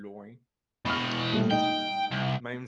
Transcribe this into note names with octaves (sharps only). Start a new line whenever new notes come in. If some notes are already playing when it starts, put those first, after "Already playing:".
B2 G#3 B5 C#6 F6
A#2 G3 A3
D#4 D#5 G5
C2